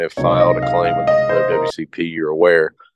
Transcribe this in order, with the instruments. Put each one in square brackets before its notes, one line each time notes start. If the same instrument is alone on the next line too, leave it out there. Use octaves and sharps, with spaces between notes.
[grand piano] C#2 C3 D#3 F#3 C#5
D#5
F5
F5
D#5
C5
A#4